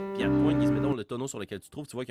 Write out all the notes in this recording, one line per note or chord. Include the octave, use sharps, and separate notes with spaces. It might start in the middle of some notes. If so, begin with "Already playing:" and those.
Already playing: G3
C2 D4
G3